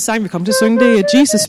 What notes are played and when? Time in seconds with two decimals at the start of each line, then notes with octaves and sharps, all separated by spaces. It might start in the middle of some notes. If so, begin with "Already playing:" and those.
0.49 C5
0.75 C5
1.02 D5
1.29 D#5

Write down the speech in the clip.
sang, vi kommer til at synge, det er Jesus